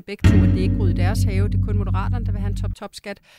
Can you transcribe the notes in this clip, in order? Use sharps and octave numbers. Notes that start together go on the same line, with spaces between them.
G1 F#2